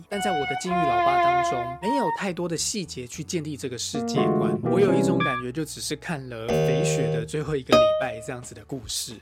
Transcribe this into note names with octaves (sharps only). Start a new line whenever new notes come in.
F#5
F4
A#5
A#3
D3 E3 G#3 A3 F4 F#4
B2 E3 A#3 G4
C3 E3 G3 C#4
D6 G#6
D#2
D#5